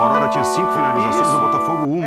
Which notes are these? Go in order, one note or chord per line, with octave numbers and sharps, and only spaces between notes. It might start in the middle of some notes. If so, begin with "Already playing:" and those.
Already playing: A3 D5
B4
F#4
D5
A4
D5
D5
E4
B4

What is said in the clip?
Aurora tinha cinco finalizações, Isso. o Botafogo uma.